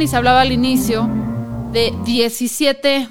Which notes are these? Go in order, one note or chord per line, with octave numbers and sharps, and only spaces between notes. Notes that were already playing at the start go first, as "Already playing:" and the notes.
Already playing: C3
D#2
D#2
D#2
D3
C2 C4
C2 G3
A3
C3
A3
C2
A3
A#2 A#3
A#2
C2
C2
F2
F2